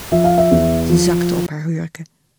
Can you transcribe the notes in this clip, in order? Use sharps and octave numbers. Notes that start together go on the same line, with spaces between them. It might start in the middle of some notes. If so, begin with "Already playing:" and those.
F3 E5
F5
E5
E2
F3